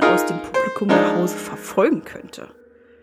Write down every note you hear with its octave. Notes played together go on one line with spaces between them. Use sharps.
D#4 F4 G#4 A#4
C5
F3 G#3 D4 D#4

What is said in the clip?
aus dem Publikum nach Hause verfolgen könnte.